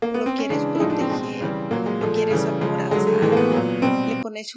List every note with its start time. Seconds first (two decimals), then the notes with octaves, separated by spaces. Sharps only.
0.02 A#3
0.14 B3
0.26 C4
0.38 C#4
0.50 C#3 E3 G#3 D4
0.75 E4
0.80 A2 F3 G#3 D#4
0.90 D4
1.00 C4
1.10 B2 G#3
1.41 C#3 E3 G3
1.71 A#2 F#3 A#3
1.86 G#3
2.01 A#2 F3 G#3 A3
2.16 A3
2.31 C#3 E3 G3
2.61 C#3 F3 G#3
2.91 D3 F#3 G#3
3.07 A3
3.22 A2 E3 G#3 A3
3.32 A#3
3.37 B3
3.52 A#2 F#3
3.82 B2 G3 C4